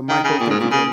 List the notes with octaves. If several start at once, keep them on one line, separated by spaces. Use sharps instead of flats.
D#3
C#3
A#2
G#2
A#2
C#3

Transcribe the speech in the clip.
Michael, thank you very